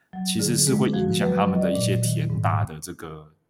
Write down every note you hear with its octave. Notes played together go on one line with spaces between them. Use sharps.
F#3
D3 G#4
G#3 G#4
F3 F#4
F#3 B4
F#3
D#5
D5
A#2
D#3
G#2